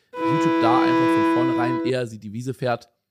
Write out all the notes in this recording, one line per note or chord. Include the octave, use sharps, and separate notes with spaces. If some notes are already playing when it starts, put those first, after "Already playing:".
E4 B4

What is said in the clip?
YouTube da einfach von vornherein eher sie die Wiese fährt,